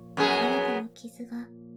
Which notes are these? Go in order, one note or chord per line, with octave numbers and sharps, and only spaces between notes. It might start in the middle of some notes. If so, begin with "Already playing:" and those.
F#2 B3 G#4